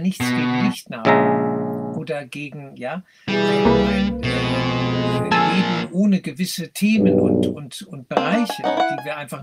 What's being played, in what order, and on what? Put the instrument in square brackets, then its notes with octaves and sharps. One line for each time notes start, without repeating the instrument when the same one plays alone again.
[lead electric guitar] B2
[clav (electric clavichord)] A#1 C#3 G#3 E5 A#5
[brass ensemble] B2 E3 G#4 [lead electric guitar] G3
[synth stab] C2 A#3 B4
[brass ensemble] F2 G#3 C4 [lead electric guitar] B2
[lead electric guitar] F3 A#3 [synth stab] G#5 A5 E6
[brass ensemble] B1 G2
[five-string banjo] A#3 C4 G#4 C5
A#3 D4 D5
G#5
B3 C#4 D#4 F#5
E4 F#5
G#5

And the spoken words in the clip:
nichts gegen Lichtnahrung oder gegen ja, ein, ein äh, äh Leben ohne gewisse Themen und, und, und Bereiche, die wir einfach